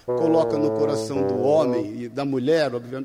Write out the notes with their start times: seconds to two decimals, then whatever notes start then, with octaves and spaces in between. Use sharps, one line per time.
0.08 B2
0.19 A#2
0.51 A2
1.15 G2
1.37 G#2
1.59 B2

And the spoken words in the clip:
coloca no coração do homem e da mulher,